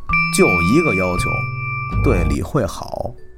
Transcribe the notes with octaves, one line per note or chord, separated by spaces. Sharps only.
E3 D6 D7
A2 C3
G#1 F2